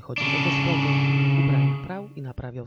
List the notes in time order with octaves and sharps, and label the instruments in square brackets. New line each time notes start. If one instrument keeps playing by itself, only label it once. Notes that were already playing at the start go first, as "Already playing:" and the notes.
[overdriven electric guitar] C#3 D4